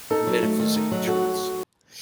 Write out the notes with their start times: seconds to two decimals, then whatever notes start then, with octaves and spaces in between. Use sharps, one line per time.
0.10 D#4 A4
0.27 F#3
0.43 A3
0.60 D#3
0.76 D#4
0.92 F#3
1.07 F#4 A4